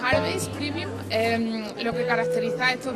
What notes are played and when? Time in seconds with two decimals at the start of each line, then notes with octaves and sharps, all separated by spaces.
0.12 G2 F3 C4 A4 D#5
1.92 E3 B4